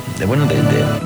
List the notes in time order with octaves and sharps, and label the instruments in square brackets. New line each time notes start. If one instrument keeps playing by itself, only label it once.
[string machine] A2 D3 D5 F#6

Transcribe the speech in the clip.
bueno, de,